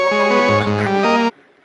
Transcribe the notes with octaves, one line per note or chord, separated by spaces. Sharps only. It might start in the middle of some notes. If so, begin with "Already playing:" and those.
Already playing: C#5
G#3
B3
G#2
G#2
G3
A#3 D#5